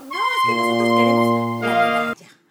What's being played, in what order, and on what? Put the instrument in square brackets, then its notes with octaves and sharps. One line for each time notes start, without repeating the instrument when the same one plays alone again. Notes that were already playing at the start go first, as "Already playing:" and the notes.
[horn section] C6
[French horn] A#2
[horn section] A#3 D#5 F5